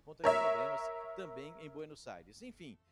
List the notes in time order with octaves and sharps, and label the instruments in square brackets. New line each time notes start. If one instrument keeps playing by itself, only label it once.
[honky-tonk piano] A#4 C#5 E5